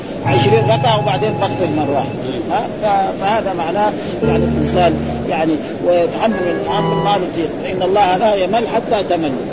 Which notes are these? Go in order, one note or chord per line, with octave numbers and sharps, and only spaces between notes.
A2 C3 D#3 G#5 E7
D#2 D3 A#3 A4
G4 C#5
E3 B5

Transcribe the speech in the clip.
20 ركعة وبعدين بطل مره واحدة فهذا معناه يعني الإنسان يعني ويتحمل من يتحمل ما يطيق فإن الله لا يمل حتى تمل.